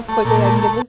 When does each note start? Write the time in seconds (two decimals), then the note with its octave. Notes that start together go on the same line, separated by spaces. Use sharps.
0.09 A3
0.24 A#2
0.41 A3
0.58 A3